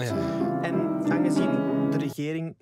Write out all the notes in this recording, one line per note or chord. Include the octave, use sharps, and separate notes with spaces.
C#3 E3 G3 E4
C#3 E3 G3 F4
C3 D#3 G3 E4
C3 D#3 G3 D4
C#3 E3 G#3 C#4
C#3 E3 G#3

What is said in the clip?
Ja, ja, en aangezien de regering